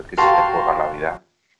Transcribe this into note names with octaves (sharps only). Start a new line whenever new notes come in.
F#4 F5 G5 A5 C6 C#6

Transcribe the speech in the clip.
es que si te juegas la vida,